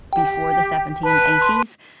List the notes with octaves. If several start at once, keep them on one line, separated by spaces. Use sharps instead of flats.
G4 G5
B4 A5
A5
C6